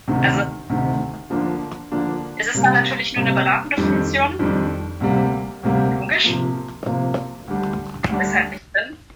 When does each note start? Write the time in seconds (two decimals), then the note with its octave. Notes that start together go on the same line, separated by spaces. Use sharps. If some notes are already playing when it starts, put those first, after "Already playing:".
0.07 D2 C3 D#3
0.69 D2 C3 D#3
1.30 D3 F3 A#3 D4
1.92 D3 F3 A#3 D4
2.54 C3 G3 A#3
3.16 C3 G3 A#3
3.77 F2 D#3 G3 D4
4.39 F2 D#3 G3 D4
5.00 D2 C3 G3 A#3
5.63 D2 C3 G3 A#3
6.24 C3 F3 A#3
6.86 C3 F3 A#3
7.47 D2 D3 G3 D4
8.09 D2 D3 G3 D4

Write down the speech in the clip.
Also, es ist dann natürlich nur eine beratende Funktion. Logisch. Ist halt nicht drin.